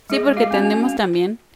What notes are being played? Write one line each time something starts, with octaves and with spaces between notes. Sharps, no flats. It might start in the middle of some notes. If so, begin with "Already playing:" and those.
G#3 G#4 D#5
F#4 F5
C4 C#4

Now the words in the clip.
Sí, porque tendemos también,